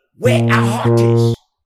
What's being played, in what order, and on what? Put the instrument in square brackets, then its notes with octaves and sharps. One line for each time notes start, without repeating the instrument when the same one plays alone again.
[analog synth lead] A#2
A#2